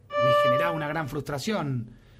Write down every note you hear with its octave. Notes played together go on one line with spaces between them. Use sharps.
D5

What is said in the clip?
me generaba una gran frustración,